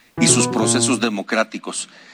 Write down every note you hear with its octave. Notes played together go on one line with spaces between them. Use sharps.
E3
B2
B3
F#3
A#2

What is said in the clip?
y sus procesos democráticos.